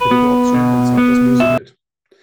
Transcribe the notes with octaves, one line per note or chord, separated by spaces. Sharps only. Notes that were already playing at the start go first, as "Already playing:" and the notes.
Already playing: B4
B3
B2
B3
B2 E5